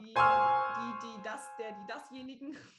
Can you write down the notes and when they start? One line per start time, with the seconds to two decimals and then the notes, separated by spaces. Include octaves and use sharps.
0.16 C5 G#5 C6 C#6 E6 F6